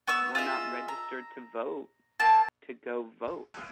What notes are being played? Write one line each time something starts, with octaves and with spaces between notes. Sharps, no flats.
B3 C#6 E6
F4 G#4 D#5 E5
A#5
A#3 C4 A5